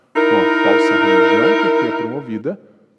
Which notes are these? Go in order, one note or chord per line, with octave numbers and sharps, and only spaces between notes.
D#4 E4 A#4